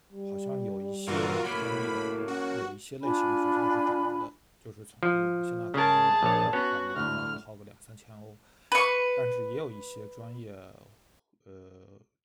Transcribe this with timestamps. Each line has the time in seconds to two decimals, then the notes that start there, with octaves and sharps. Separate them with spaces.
0.13 G3
1.08 G2 A#2 E3 F4 F#4 A#4
1.44 A2 F#3 A#3 B5
2.28 C#4 F#4
3.03 D4 F4 G#5 B5
5.03 F3
5.74 C#3 G#4 A#4 A5
6.23 A#1 C#5
6.53 B3 C#4 F#4 C#5
6.96 D2 A2 F6
8.72 B4 C#6